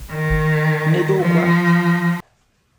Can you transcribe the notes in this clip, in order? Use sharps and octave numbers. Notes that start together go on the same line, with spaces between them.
D#3
F3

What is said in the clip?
Mudou o quarto?